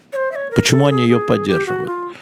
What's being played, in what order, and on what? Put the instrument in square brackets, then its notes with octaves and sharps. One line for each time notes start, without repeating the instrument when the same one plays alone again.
[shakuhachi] C#5
C5
E5
C#5
A#4
A4
G#4
G#4
G4
F#4
F4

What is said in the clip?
почему они ее поддерживают.